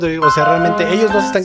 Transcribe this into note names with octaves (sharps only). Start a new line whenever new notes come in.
C6 E6 F#6
D#5 F5
G#3
C4 A5 G6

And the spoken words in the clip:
te digo? O sea, realmente ellos no se están